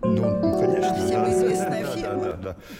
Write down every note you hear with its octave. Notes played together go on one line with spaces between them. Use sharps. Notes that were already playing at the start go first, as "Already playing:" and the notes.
A2 F#3 A3 C5
D5
E4
F#4
G4
F#5